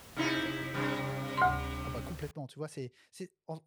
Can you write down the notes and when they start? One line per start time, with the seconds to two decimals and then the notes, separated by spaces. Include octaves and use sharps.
0.16 C3 D#4 E4
0.74 G2 C3
1.37 D2 C6